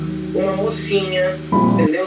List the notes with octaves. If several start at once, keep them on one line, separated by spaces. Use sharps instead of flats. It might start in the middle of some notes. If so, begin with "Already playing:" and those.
Already playing: D#2 D#3 F#3
A#1 A#2 G3 C4 B5